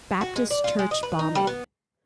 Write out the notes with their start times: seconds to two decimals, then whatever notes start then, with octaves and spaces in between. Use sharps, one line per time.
0.21 F#4
0.36 G#3
0.50 D5
0.64 F4
0.79 G#3
0.91 D#5
1.03 B4
1.19 D#4
1.35 G3
1.47 B3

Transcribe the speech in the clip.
Baptist Church bombing.